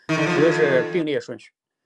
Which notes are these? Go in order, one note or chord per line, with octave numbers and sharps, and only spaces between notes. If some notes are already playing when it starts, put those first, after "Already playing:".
D#3
D3
F3
F2